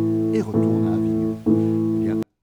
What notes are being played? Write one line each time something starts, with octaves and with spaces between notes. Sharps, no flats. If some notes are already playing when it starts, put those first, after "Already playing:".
Already playing: A2 E3
A2 E3
A2 E3